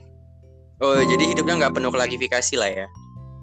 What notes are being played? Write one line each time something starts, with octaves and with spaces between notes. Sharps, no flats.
B2 E3 G3 C#4 C6